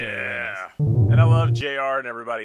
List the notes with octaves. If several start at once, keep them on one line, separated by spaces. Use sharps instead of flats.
D3
A2
B2
G2
A#2